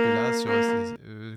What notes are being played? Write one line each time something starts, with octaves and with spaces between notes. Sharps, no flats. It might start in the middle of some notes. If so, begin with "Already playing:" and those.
Already playing: A#3
A#3